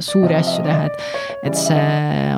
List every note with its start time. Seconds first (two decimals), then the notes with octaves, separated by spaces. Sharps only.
0.08 D5
0.23 C3 F3 D#5
0.47 E5
0.53 D#5
0.64 D5
0.73 D#5
0.84 D5
0.99 D5
1.14 C#5
1.30 C#5
1.45 C#3 E3 G3 D5
1.56 D#5
1.66 E5
1.76 D#5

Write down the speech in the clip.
suuri asju teha, et et see